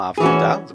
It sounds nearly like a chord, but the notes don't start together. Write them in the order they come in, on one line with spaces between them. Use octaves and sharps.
G#4 E3 F#4 C#4